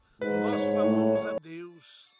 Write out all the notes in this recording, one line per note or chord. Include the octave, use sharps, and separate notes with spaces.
G#2 B4
G#2 C#5
C#5
A2 C#5
C#5